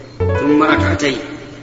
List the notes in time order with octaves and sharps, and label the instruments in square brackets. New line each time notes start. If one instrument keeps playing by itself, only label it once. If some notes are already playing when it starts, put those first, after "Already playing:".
[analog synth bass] F#2 [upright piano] A4
[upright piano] C#5
B4
A4
E4
[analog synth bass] F#2 [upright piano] D4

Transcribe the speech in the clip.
ثم ركعتين.